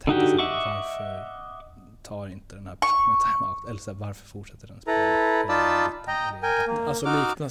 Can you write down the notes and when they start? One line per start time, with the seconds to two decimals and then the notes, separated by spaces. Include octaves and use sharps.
0.07 D3 D#4 F#4 G4
0.38 D#5 E5 F#5 C#6 D6
2.82 C#6
4.87 E4 A4 B4 A#5
5.49 D#4 F4 D5 A5 B5 E6
6.08 D#5 G5 A#5
6.43 A#4 G5 G#5
6.67 A#3
7.05 D#4 F#4 D6 F6